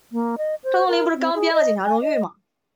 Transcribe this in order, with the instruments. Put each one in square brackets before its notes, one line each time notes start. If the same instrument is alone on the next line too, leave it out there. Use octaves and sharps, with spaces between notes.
[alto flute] A#3
D#5
C5
A#4
C4
G#4
D#5
G#5
D#5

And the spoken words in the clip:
赵东林不是刚编了《警察荣誉》吗？